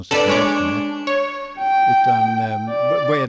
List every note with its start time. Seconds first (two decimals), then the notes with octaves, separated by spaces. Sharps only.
0.11 D4 A4 B4 D5 A5
0.28 G#3 C#5 D6
1.07 C#5
1.58 G5
2.68 D5